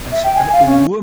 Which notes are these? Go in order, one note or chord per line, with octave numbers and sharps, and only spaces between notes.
E5
G5
G#5
F5
C#4